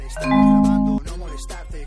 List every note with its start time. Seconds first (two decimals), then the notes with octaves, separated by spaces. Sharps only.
0.17 D#3
0.24 C4
0.31 G#3